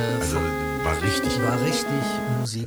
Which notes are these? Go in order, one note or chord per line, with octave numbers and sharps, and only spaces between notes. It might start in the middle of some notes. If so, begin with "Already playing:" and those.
Already playing: A4
C4
G#4
G#4
C#4 G4
C4
B3 G#4
G4
B3
G#4
A#3
A3
G#3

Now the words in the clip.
also war richtig. War richtig Musik